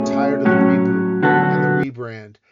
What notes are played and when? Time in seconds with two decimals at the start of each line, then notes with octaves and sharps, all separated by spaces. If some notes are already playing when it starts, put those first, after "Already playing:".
Already playing: B2 A3 C#4 G#4
0.45 A2 F#3 C#4
1.23 D3 F#3 B3 F#4 A4